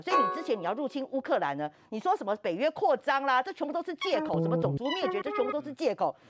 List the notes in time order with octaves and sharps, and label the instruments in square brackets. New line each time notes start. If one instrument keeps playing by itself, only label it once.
[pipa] B3 F#4 G#4 C#5
[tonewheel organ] C#6
D#4
E3
C#3
B5
F#4
G#4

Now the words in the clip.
所以你之前你要入侵乌克兰呢，你说什么北约扩张啦，这全部都是借口；什么种族灭绝，这全部都是借口。